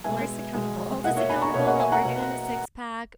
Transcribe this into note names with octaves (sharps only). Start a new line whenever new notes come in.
B2 G#3 B3 E5 G#5
B2 G#3 B3
B2 A#3 D#5 F#5
C#5 E5
G#5 B5
A#5 C#6
B2 A#3 C#5 E5
D#5 F#5
E5 G#5
F#5 A#5
B2 A#3